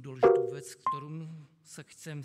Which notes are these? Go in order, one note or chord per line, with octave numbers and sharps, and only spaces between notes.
F#4 G4 A#4 B4 F5
C6